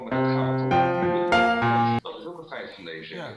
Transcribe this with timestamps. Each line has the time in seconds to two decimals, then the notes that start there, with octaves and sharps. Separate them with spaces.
0.12 C3
0.42 C3
0.71 F3 G5
1.02 F3
1.32 A#3 F5
1.62 A#2